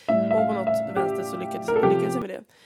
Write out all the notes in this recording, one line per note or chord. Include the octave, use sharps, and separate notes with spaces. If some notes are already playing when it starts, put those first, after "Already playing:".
A2 G3 E5
E5
F5
E5
G4
A#4
A4
C3 F3 G4